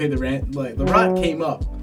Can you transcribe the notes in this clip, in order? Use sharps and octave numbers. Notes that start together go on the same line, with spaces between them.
F#3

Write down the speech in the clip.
pay the rent. Like The Rock came up.